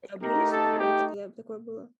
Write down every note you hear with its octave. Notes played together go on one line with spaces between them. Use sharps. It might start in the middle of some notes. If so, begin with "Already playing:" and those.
A3 D#4 G4 A#4 A#5
A4 A5
G4 G5